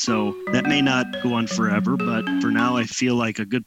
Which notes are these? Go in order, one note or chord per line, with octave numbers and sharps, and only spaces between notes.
F#4
G3
B3
C#5
F#3
G#4
C#4
C#6